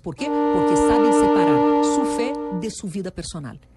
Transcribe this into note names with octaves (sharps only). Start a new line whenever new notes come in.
D4 A#4